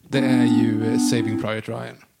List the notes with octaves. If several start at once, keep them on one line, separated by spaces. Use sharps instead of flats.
B3 D4
B3 D4
C4 E4